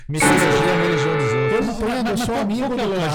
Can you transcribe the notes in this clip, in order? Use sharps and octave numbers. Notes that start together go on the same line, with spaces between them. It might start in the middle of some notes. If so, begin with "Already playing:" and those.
G#2 D3 F#3 A4 C#5